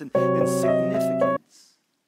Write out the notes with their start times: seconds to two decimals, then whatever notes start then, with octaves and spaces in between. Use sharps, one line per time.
0.15 C3 F#3 C4 C#5
0.41 C#5
0.63 E5
0.68 D#5
0.94 E5
1.21 C#5